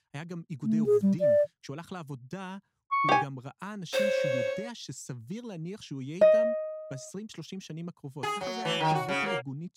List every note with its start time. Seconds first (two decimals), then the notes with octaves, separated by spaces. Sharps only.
0.64 A3
0.86 G#4
1.02 G3
1.20 D5
2.92 C#6
3.09 G4 G#5
3.93 C5 C#5
6.21 D#5
8.23 G#4
8.41 F#3
8.65 E3
8.80 D#3
8.95 F#4
9.08 C#3
9.26 A#3